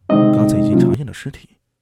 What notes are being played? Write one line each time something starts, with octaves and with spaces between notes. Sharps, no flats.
C3 D#3 G#3 C4 D#4 D#5
C3 F#3 A#3 C#4 F4